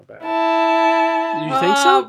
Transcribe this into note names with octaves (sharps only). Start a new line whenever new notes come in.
E4 A5